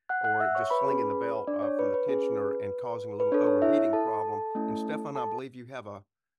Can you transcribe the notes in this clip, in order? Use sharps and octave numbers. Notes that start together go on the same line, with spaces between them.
F#5 F#6
F#5 F#6
E5 E6
C#5 C#6
B4 B5
C#4 G#4
D4 D5
C#5
B4
B4
C#4 G#4
B4
D4 A4 C#5
C#5
E4 E5
A4 A5
A3 C#4 E4
A4 A5